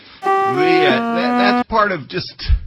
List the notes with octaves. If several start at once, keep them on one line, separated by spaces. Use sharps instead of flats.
G4
F#4
A#3
B3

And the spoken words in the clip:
We uh, that, that's part of just